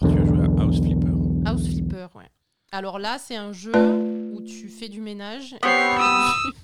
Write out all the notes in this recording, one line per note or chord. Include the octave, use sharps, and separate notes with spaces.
B1 E2 D3
A3 F4 B4 D5 A5
B3 C4 G4 C#5 C7
D#6 E6